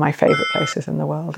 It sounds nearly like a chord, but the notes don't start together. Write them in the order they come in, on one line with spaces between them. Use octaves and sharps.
E6 C7 F#6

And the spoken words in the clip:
my favourite places in the world.